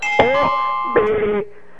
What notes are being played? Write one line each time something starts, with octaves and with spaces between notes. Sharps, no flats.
G#5 C7 E7 G7
C6 D6